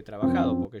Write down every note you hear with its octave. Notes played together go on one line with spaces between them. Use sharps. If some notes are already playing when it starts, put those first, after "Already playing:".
F#2 F3 C4